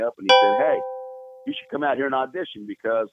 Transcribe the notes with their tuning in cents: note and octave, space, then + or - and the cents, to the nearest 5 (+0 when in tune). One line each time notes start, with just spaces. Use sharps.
C5 -25 G5 +0 B5 +0